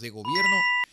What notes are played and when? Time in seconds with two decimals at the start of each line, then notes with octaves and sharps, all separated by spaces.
0.25 B5
0.35 B6
0.46 F7